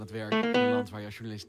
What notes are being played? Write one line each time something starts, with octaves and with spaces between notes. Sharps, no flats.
A3
A#3
B3